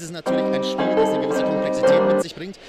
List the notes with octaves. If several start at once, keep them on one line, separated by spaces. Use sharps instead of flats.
G3 C4 D#4
G3 C4 D#4 G#4
A4
G3 C4 D#4
D#3 G3 A#3 D4 C5